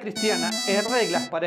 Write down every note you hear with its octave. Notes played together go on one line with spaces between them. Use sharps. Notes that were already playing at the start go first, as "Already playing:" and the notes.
A3 F#5
B3
A3
E5
B3
A3
B3 E5
B3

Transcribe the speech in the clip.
cristiana en reglas para